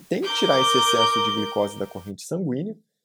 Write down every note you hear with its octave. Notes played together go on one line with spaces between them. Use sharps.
A#4 D6 G6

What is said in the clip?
tem que tirar esse excesso de glicose da corrente sanguínea